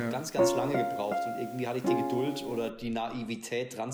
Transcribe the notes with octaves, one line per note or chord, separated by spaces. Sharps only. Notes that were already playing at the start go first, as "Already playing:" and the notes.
C#4 F4 A#4 C#5
F5
F5
C#4 F4 G#4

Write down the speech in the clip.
habe ganz, ganz lange gebraucht und irgendwie hatte ich die Geduld oder die Naivität dran